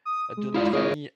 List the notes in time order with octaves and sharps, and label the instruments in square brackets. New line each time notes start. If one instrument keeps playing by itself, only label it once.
[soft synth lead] D#6
G#3
[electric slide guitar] E4 F4 D5
[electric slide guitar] G#4 A#4 D#5 [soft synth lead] C#5